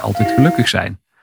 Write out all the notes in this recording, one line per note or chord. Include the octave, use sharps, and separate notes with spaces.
F5
G4
E4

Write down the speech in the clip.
altijd gelukkig zijn.